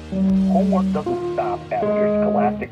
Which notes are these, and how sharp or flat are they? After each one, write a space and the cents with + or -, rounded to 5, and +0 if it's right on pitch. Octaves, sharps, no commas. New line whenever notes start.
G3 -40
F4 +15
G#3 +10